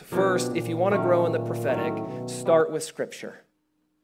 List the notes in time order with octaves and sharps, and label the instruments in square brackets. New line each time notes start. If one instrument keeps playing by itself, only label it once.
[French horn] B2 [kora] F3 A#3 D4 G4
[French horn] A#2
[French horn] A#2 [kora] D#3 F#3 A3 C#4
[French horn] A2 [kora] D#3 F#3 A3 C#4
[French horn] B2
[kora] G3